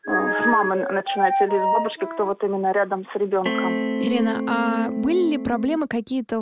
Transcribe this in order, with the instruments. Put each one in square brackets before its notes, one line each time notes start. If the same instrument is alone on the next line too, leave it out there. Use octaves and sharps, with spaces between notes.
[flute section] D#4 G#4 G#6
C#5
G5
D#5 A#5
E4
[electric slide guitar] A3 C4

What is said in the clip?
с мамой начинается или с бабушкой, кто вот именно рядом с ребенком. Ирина, а были ли проблемы какие-то